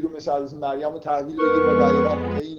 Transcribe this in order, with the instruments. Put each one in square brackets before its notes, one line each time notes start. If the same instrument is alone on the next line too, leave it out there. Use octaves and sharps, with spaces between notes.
[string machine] F2 G#3 B3 [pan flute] A#4 [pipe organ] B4 [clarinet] C#6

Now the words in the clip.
رو مثل از مریم رو تحویل بگیره و دقیقا این